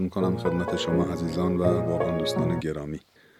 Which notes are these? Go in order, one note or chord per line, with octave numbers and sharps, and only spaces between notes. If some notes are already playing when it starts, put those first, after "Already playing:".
A#2 F3 G#3 A#4
B4
C#5
F#2 F3 G#3
A#2 F3 G#3 D#5
C#5
B2 F#3